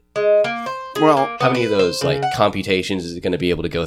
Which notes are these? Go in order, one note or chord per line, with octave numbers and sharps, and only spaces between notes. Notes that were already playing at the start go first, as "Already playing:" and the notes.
G#3
A#3
C5
G#4
A#3
B3
B4
C5
C#3
F#5